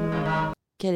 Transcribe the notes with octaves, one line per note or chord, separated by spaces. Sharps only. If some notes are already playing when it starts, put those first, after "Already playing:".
Already playing: G#3
C#3
D#3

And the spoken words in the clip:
Quelle,